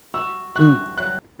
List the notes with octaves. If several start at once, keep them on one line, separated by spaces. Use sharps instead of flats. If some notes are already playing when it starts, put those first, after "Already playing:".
F#4 E6
F#4 F#6
F#3 F#6